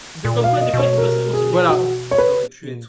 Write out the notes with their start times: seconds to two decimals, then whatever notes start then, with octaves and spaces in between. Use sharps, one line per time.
0.25 A#2
0.44 F5
0.49 B2
0.61 D#5
0.74 B2
0.80 C#5
0.98 A#4
1.34 G#4
1.69 F#4
2.11 C#5
2.18 B4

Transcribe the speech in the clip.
De- Comme quoi, des fois, il faut pas se euh, réconcilier. Voilà. Ça aurait pu Une être.